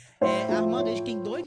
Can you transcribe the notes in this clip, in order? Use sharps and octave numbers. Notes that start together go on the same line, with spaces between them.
A2 C5
F3 A3
A2 C#5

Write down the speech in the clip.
É, Armando, a gente tem dois